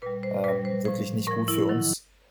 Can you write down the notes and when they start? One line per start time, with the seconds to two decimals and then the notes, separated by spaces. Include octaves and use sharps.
0.02 A#2 G3 B4
0.23 C5
0.44 A#2 G3 B4
0.65 C5
0.85 A2 F3 C5
1.27 A2 F3 A#4
1.48 E4
1.69 D#3 F#3